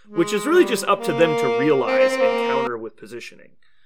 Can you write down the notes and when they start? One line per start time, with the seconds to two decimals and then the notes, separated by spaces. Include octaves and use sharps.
0.07 G#3
0.51 G3
0.97 A#3
1.87 C4
1.98 C4
2.10 C4
2.21 A#3